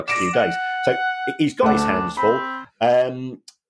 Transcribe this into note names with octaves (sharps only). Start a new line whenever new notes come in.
D5 A#6 D7 E7
F#5
D2 A3 D4 F#5
C4 B5